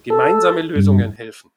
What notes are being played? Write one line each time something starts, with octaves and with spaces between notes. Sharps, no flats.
A4
G2